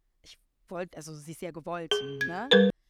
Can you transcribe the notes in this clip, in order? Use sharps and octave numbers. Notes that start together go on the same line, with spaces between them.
G#4
G#6
G3 G#4 A#4 B4